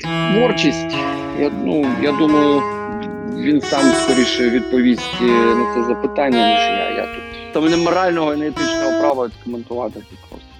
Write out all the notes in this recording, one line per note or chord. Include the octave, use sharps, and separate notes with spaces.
E3
C#3
A#2
G#3
G#3
F#4
E4
F#4
F#4
B3
F#3
G#3
A#3
F#4
E4